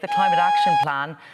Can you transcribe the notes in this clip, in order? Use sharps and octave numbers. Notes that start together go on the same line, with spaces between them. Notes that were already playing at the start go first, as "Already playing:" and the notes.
G#5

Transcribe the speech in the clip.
The Climate Action Plan